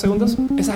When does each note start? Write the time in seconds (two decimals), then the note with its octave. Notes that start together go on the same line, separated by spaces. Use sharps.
0.05 G3
0.17 G#3
0.27 A#3
0.38 C4
0.50 C#4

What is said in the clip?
segundos. Esa